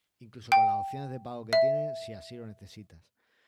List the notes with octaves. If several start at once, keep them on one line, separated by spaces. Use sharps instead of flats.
G5
E5